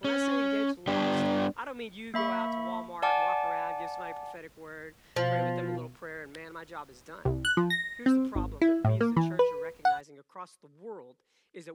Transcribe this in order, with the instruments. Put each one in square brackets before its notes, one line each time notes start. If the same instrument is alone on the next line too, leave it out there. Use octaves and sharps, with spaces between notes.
[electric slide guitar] C#4
G3 B3 D4 G4
[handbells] A#3 E5 B5 C#6
D5 F#5 G#5 A5 D6
[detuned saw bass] B2 [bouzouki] F3
[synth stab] C2
F#6
F3
A#6
C4
G#1
E4
A2
A#3
E3
B4
F#5